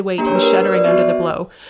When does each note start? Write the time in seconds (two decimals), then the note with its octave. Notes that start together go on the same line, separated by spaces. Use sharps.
0.18 A#3 D4 G4 A#5
0.27 C#5
0.35 B4
0.43 A#4
0.62 B4
0.73 D5
0.85 B3 F#4 E5